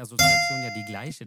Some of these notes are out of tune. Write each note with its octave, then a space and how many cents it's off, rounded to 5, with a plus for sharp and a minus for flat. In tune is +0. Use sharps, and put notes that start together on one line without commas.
F5 -10